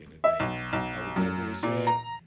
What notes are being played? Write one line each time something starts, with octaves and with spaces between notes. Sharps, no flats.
E5
B1
B1
F#2
A#2
A#5